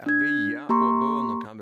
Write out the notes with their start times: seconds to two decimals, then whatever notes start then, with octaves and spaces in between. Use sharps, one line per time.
0.06 D4 G#6
0.69 A#3 G4 A#5 C6 C#6